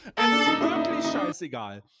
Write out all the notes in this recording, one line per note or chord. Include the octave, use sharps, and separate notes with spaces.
A#3 A4
D4
D#4
E4
D#4
D#4
D#4
D4